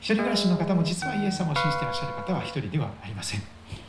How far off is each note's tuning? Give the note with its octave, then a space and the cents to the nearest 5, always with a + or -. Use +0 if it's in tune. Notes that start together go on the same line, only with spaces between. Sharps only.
G#3 -35 E5 +0
D#3 +0 F#5 +45
B4 +0 F5 -15 C#6 +0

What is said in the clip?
一人暮らしの方も実はイエス様を信じていらっしゃる方は一人ではありません。